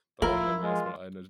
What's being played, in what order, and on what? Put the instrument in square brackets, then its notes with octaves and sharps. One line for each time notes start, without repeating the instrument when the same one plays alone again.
[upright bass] F3 [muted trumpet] E4 [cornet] F4 [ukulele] A#4
[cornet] G#3 [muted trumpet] F4